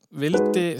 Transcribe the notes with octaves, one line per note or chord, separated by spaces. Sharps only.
G#3 D#4 F#4 B4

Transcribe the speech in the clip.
vildi